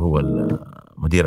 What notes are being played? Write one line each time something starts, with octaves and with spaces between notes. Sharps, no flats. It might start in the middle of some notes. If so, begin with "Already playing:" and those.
E3 G#3 A#3 D#4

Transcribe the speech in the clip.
هو المدير